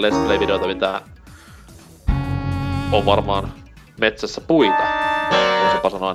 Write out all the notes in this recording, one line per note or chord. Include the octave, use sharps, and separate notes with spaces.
D#2 C#4 E4 A#4 C#5 A#5 C#6 D#6
F1 F#2 C#3 C#4
D4 D#4 A5
F#3 A#3 C4 D5